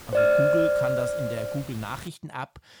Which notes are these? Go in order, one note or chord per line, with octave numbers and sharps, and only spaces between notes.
C5 D5 F6